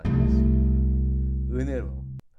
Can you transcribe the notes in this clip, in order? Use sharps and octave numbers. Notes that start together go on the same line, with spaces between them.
C2 A3